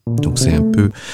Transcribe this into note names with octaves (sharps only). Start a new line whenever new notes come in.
A#2
D3
B2
C3
A3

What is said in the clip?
Donc, c'est un peu